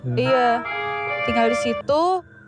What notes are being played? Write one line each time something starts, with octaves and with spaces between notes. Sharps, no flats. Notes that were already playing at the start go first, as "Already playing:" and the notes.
E4 A#4
G#4 F5 D6
D5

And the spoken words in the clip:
Iya. Tinggal di situ.